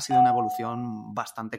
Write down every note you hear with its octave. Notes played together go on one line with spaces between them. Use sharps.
F#5